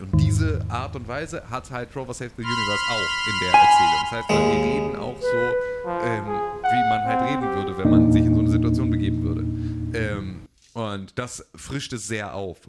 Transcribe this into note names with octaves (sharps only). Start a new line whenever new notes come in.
E2 G#2 D#3
B5 C6 F6
G#5
D#2 G#3
B4
F3
G#4
F#5
C4
G4
E2 A#2 A#3 D4 D#4